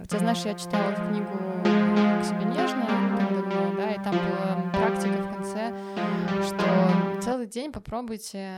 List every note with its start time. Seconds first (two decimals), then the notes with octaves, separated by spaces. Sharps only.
0.12 F3
0.73 F3 G#3
1.65 F3 G#3
1.96 F3 G#3
2.58 G#3 C4
2.88 G3 A#3
3.20 G3
3.51 G3
4.12 F3
4.74 G3
5.05 G3
5.97 F3 G#3
6.28 G3
6.59 F3 G#3
6.89 G3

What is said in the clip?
Хотя, знаешь, я читала эту книгу э, «К себе нежно» не так давно, да, и там была практика в конце, что целый день попробуйте